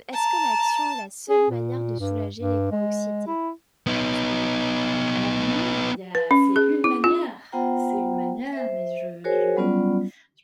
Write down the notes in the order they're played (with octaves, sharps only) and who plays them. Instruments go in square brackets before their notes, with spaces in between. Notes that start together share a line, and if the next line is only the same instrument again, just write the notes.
[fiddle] A5 [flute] A#5
[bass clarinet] G#4
A#2
G2
G2
G#3
E4
[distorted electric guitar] B3 D#4
[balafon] B4
C#4
G#4
E4
F4
[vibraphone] B3 F4 C5 F#5 G5 A#5
C5 E5
F#4 G#4 A#4 C5 C#5 G#5
F#3 G3 B3 C#4 F4 D5